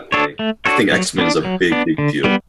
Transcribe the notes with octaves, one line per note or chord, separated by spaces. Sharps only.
D4 F#4 A4 C#5
A3
D4 F#4 A4 C#5
F#3
B3 D4
F#3
B3 D4
D3
G3 B3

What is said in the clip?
Like I think X Men is a big big deal